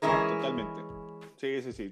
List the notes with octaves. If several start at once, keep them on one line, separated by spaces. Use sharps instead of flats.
E3 G#3 C#4 E4 G#4 A#4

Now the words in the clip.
Totalmente. Sí, sí, sí.